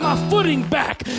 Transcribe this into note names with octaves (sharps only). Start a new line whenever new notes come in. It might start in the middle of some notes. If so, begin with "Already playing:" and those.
E2 B2 E4 D#6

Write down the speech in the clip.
my footing back.